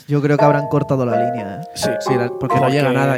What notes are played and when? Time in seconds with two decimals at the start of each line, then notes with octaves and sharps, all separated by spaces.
0.38 G#4 A#4 D#5 E5 A5
1.10 A#4 C5 D#5 F5
1.38 E4
1.82 G#4 C5 C#5 D#5 G#5
2.06 F#4 G4 G5 G#5 D6
2.50 E4 A#4 F5 C6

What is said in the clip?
yo creo que habrán cortado la línea. ¿eh? Sí, Sí, la- porque, no llega nada.